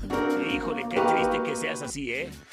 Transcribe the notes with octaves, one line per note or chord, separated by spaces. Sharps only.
A#3 C4 D4 F#4 A#4
D#4 F#4 G4 B4 F5 G5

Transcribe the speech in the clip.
Híjole, qué triste que seas así, ¿eh?